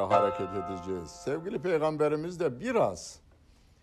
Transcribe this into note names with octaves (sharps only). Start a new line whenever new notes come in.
C5 F5 A5 D#6 E6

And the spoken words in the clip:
hareket edeceğiz. Sevgili Peygamberimiz de biraz